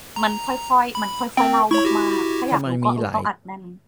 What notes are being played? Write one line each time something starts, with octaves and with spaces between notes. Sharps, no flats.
A#5
B5
C4 A#4 G5
E4 C#5 B5 C#6
F#4 G4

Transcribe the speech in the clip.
มันค่อยๆ มันค่อยๆเล่ามากๆ ถ้าอยากรู้ก็เออต้องอัดแน่น